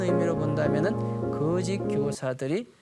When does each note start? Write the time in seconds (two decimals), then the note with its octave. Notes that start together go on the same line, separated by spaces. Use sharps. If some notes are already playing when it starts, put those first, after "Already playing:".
Already playing: A#2
0.08 G#3 C#4 F4
0.37 A#2
0.65 G#3 C#4 F4
0.93 A#2
1.22 G#3 C#4 F4
1.51 A#2
1.80 G#3 C#4 F4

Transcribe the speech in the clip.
의미로 본다면은 거짓 교사들이